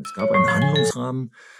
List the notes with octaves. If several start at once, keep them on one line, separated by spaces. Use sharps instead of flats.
E6
C#5
A2
F3
G#5
A4